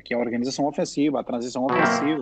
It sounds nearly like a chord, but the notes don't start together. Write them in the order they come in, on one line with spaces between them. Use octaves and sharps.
B2 F#3 E4 C4 A#3